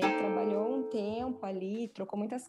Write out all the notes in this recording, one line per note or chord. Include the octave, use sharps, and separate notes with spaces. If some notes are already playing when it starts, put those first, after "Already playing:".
A#3 D#4 A4 C5 G5 A5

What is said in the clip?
Ele trabalhou um tempo ali, trocou muitas